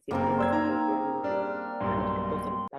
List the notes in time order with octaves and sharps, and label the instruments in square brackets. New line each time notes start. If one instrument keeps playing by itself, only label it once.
[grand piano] F#1 [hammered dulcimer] A#3 C4 A#4
[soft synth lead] D5 [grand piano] C6 E6 G#6
[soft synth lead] D#4 [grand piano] A#5
[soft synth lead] G#4
[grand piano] G3 D4 [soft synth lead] F6
[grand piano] B1 G2 [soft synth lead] C6